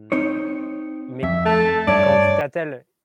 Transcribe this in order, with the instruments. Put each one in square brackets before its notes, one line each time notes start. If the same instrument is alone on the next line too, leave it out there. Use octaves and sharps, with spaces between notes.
[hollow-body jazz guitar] C4 D#4 C#5
[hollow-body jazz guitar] F2 [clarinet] E5
[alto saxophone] A3 [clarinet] A5
[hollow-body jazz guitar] G2 D4 [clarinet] C#5 [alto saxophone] D5